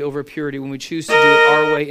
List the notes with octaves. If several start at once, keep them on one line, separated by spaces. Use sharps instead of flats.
A#4 D#5